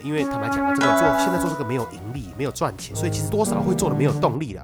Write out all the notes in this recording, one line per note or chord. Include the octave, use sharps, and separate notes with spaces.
C#4
B4 E5
G#2 D#3
C#3 E3 G3 A#3
D3